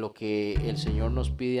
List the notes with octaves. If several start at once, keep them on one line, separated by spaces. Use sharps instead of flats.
D3 E3
C#2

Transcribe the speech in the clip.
lo que el Señor nos pide